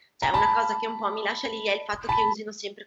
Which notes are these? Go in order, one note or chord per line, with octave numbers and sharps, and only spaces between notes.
A#5
A5 B5
A5 B5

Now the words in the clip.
cioè una cosa che un po' mi lascia lì è il fatto che usino sempre